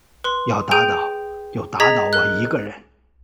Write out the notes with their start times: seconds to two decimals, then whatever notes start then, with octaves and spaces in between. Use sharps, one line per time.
0.24 B4 C6
0.71 G#4 G5 G6 D7 D#7
1.80 G#4 D#5 A#5 G#6 B6 F#7
2.13 A#4 F#6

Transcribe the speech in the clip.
要打倒就打倒我一个人。”